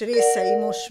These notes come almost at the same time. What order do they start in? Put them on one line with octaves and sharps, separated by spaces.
A#4 D5 F#5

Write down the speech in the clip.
részei most